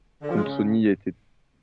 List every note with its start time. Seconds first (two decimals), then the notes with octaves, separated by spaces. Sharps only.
0.22 D3
0.29 F3
0.36 G#3
0.44 C#3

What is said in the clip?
contre Sony a été